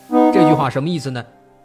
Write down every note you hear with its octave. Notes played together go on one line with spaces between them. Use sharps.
B3 D#4
B3 D#4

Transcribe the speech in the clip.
这句话什么意思呢？